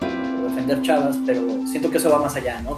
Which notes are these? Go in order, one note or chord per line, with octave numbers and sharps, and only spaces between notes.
C4 E4 F4 B4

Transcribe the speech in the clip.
defender chavas, pero siento que eso va más allá, ¿no?